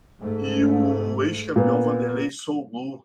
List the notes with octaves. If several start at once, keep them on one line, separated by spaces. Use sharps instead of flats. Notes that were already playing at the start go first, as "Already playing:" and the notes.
G#2 A3
A#2 B3